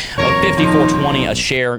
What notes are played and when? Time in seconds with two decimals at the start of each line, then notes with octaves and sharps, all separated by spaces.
0.18 D#1 F2 B2 A#4 C#5
0.57 D#2 F3 D#4
1.11 B1